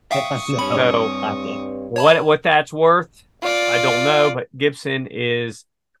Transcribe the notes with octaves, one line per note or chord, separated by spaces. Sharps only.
E5 F5 G5 C#6 D#6
G2 C4 C#5 B5
C#5 A5 B5
F4 D5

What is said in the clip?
so what what that's worth, I don't know, but Gibson is